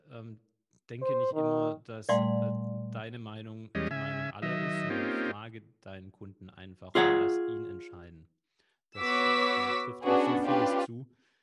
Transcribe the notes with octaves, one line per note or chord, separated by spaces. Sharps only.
C5
D#3
A#2 G3 A3 D5 F5 C6
E2 G3 G#3 C#4 D#5
C#3 E5 G#5
D#3 F#3 D#5 E5
A#3 C4 C#4 D#4 F4 G4
F4 G#4 C#5 F#5
B3 F#4 C#5 D6 E6 B6
B3 C#4 D4 F#4 G#4 B4
C#4 D4 F4 G4 B4